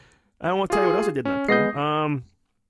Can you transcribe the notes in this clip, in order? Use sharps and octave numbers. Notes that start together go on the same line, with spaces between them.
F4 G4 G#4
C#4
G#3 B3 D#6 G6 A#6 C7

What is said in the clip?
I won't tell you what else I did in that pool. Um,